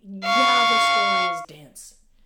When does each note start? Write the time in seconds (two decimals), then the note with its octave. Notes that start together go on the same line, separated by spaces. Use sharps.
0.25 F5 C#6